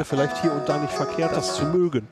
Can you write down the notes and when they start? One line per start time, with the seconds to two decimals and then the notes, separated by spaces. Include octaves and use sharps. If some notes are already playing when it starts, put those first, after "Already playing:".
0.10 A2
0.17 B3
0.31 E3
0.43 D#4
0.50 B1
0.70 E3 F#4
0.90 F#2
0.96 G#4
1.09 E3
1.22 F#4
1.29 F#2
1.48 E3 C#4
1.58 D#4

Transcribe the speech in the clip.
Ja. vielleicht hier und da nicht verkehrt, das, Das zu mögen.